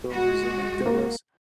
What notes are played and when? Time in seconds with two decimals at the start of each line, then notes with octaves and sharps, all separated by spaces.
0.11 G#3 F#4
0.86 A#3